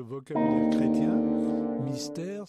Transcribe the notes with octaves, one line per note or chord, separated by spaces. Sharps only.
D#2 D3 A#3 C4 D#4